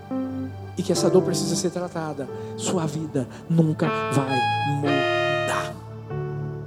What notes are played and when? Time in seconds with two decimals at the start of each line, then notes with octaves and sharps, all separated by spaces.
0.11 C4
0.95 D3 E3 G3 E4 F4
3.82 A3
4.29 G#5
4.85 F4 D#5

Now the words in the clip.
e que essa dor precisa ser tratada, sua vida nunca vai mudar.